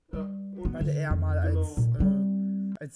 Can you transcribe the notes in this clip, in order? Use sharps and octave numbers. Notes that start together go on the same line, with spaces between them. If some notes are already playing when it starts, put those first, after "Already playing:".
G3
B3
D3
F2
A#2
G3 C4